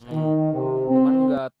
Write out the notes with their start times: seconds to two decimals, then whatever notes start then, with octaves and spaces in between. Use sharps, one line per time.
0.12 D#3
0.53 C3
0.88 C4